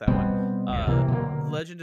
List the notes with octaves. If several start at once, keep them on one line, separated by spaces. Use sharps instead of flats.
B2 G3 B3 C4
F#1 C#2
C3 E3 A#3
B2 D3 F#3 A#3